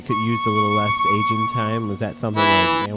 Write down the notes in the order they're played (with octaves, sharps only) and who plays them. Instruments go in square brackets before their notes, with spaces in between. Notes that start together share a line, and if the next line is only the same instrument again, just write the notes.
[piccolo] C#6
[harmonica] E3 E4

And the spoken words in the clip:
could use a little less aging time. Was that something like, man,